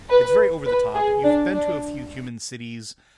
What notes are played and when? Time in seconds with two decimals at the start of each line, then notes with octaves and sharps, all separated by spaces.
0.10 B4
0.66 B4
0.94 G#4
1.23 D4
1.52 D4